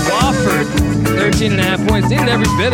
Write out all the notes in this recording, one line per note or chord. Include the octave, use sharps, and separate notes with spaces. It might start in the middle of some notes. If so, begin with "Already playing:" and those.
D2 C#3 G#3 D4
D2 C#3 G#3 D4
D2 C#3 G#3 D4
B2 G#3 D4
B2 G#3 D4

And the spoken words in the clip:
Wofford. 13 and a half points. Needed every bit